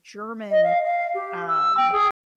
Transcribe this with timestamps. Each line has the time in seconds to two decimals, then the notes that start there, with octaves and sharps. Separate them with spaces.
0.51 D#5
0.63 F5
0.84 F5
1.14 G4
1.49 E6
1.77 G5
1.92 G#4